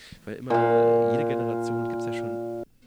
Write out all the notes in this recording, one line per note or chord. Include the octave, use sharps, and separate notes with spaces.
A#2 F5